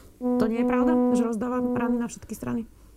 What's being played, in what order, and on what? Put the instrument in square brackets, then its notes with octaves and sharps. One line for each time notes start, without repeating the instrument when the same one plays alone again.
[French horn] B3
B3
B3